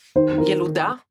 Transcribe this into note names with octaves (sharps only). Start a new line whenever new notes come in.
D#3 C5
D#3 A#4